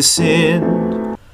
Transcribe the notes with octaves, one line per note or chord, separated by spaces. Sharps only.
E2 B2 A3 C4
E2 B2 A3 C4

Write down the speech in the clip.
sinned,